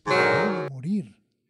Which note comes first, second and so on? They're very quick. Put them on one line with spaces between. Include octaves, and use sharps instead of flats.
G#2 F#3 D#3 D3